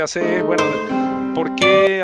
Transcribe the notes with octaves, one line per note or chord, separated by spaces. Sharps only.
G#3 A3 D#4
C5
G3 C4
D5